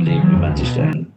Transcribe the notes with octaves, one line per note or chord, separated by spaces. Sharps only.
C#3
F#3
F2
C#2
B2
D#3